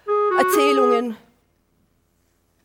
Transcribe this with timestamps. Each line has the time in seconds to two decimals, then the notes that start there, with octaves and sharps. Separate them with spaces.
0.08 G#4
0.31 F#4
0.53 G#4
0.75 G#4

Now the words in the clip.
Erzählungen,